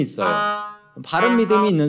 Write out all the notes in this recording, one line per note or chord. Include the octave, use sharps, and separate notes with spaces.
G3
G#3
F#3
G3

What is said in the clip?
있어요. 바른 믿음이 있는